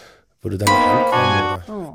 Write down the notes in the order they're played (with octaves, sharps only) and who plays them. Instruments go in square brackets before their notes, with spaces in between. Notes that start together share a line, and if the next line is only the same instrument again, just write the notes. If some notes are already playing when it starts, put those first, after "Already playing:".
[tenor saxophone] A#3 [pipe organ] B3 D#4 [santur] B4 C5 G5 [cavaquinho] B5
[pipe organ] G2 G#5 [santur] D4 F5 A5 [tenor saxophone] F#4